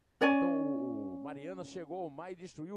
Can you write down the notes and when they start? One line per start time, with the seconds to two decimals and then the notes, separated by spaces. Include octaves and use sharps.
0.21 C#4 C#5 D5 G#5